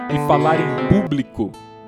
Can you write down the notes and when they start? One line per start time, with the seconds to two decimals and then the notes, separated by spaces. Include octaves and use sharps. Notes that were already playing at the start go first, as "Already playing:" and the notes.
Already playing: B3 G5
0.10 D3
0.32 B2
0.55 G#3
0.78 C4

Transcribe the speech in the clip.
e falar em público,